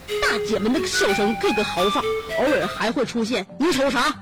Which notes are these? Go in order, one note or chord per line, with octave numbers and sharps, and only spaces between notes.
G#4
F#4
F#6
G5
G#5
D6
A4
E5
C5
D#6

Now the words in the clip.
大姐们的笑声个个豪放，偶尔还会出现“你瞅啥？